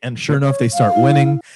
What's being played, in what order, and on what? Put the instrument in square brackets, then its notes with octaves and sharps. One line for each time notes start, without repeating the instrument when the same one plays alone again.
[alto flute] C#5
F5
[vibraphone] E4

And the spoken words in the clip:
And sure enough, they start winning.